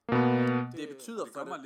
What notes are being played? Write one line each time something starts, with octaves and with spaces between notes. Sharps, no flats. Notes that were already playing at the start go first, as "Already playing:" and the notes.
B2 A#3 B3